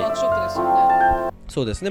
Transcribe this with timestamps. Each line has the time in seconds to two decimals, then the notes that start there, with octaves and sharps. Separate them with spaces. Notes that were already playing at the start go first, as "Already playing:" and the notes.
Already playing: A3 E4 C5 D5
0.09 E5
0.32 F5
0.55 F3 A3 C4 E4
0.89 A5
1.00 G5